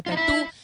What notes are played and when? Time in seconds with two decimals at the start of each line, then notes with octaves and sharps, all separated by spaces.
0.06 F4
0.12 D#4
0.17 E4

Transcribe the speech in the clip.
था। टू